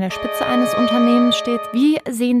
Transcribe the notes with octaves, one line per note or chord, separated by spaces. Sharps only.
A3 G#4 D5 D#5